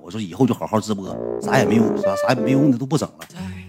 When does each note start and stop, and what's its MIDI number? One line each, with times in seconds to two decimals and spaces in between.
1.04 1.37 34
1.42 1.98 31
1.42 1.98 37
1.42 1.98 56
2.02 2.26 74
2.36 2.68 50
2.36 2.68 57
2.36 2.68 63
2.36 2.68 65
2.36 2.68 66
2.36 2.68 72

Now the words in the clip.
我说以后就好好直播，啥也没用，啥啥也没用的都不整了。